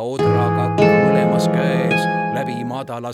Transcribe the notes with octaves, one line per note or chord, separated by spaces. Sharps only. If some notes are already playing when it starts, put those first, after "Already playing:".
G#2 E3 G#4
E3 F3 G#3 A4
G#5